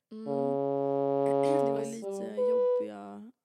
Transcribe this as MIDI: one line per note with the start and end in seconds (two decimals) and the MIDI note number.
0.28 1.96 49
2.03 2.27 55
2.38 2.82 71